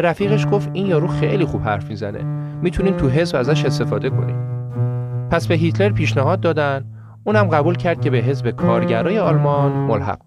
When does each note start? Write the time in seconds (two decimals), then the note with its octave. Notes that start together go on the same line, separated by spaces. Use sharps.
0.19 D3
0.83 D3
2.12 D3
2.77 F3
3.42 D3
4.06 B2
4.71 B2
5.36 A2
7.28 A2
7.61 B2
7.94 B2
8.59 F3
9.23 D3
9.56 C#3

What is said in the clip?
رفیقش گفت این یارو خیلی خوب حرف می‌زنه. می‌تونیم تو حزب ازش استفاده کنیم. پس به هیتلر پیشنهاد دادن. اونم قبول کرد که به حزب کارگرای آلمان ملحق